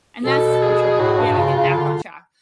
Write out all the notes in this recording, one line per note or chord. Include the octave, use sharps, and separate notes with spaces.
B2 A4
G#4
A2 F#4
G2
C#3 F4
C#3
D3